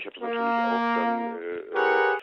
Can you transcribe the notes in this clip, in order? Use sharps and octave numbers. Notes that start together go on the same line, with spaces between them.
A#3
G4 G#4 A#4 B4 C#5 F#5